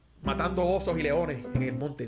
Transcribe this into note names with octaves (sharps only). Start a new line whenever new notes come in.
C2 C3 F3 G3
B3
B3
B2 A3 C4 D4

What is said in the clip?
Matando osos y leones en el monte.